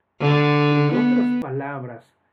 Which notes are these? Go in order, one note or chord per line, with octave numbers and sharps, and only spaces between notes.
D3
B3